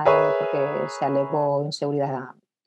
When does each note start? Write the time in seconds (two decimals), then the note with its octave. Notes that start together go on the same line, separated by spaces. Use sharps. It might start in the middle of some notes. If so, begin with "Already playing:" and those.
0.05 G#4 A#4 B4 C#5 E5 G#5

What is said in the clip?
porque se alegó inseguridad